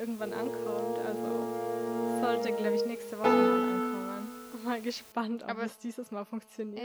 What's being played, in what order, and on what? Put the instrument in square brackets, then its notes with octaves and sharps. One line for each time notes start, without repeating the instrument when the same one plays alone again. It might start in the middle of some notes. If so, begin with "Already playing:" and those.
[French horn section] A#2 A3 A#3
G#3 A#4
[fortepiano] B3 A4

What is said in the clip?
irgendwann ankommt. Also sollte, glaube ich, nächste Woche mal ankommen. Mal gespannt, ob aber, es dieses Mal funktioniert.